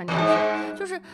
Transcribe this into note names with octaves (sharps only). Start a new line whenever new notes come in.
E2
B2
G#2